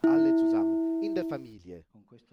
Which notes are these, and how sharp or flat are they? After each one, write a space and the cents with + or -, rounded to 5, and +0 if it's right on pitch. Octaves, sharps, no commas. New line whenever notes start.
E4 -10